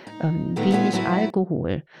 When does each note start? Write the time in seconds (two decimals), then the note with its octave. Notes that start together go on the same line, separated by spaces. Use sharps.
0.07 D#4
0.56 A#2 D3 D#3 G#3 A3 B3
0.72 B3 F4 C#5 E5 G#5
0.93 F#3 A3 E4 F#4